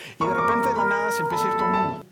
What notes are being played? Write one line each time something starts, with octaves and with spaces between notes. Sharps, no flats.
A#4 C#6
D6
C#6
A#4 B5
A4 B5
B5
A5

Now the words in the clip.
Y de repente de la nada se empieza a ir todo el mundo.